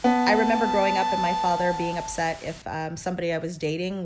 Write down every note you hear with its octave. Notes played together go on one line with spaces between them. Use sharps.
B3 A5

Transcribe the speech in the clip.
I remember growing up and my father being upset if um, somebody I was dating